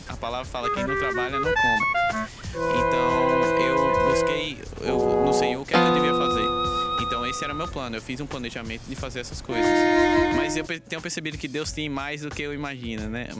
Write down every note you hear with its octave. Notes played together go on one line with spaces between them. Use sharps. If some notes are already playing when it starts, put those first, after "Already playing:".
G#4
G3
G4
F#4
G#4
B4
A5
C#6
F5
A3
E3 B4 C5
B2 F#3 G#4
F3 B3 D#6
D#4 F4